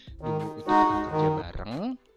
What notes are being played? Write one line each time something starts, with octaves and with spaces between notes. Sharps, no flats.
D#3
G#3 D#4 F#4
D#3